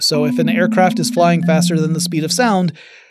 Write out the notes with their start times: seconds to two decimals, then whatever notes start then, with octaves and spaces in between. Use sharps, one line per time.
0.14 B3
0.39 A3
0.65 A3
0.91 B3
1.17 F3
1.43 F3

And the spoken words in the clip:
So if an aircraft is flying faster than the speed of sound,